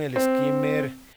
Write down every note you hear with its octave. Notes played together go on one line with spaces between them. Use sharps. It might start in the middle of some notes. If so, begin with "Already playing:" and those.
C4